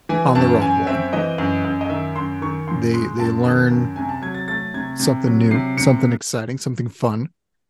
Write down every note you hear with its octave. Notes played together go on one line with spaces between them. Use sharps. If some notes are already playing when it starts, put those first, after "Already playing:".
E3 G#5
F#2 A5
F#2 G#5
C4 E5
E3 D#5
F#2
F#2
D#5
D#3 E5
F#2 C6
D#3 C#6
F#2 C6
G#3 C6
F#2 A5
D#3
F#2
C3 G#5
A5
F#3 G#6
A6
A3 A6
C3 G#6
C3
F#3
C3 C7
C3 C#7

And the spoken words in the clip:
on the rock wall. they they learn something new, something exciting, something fun,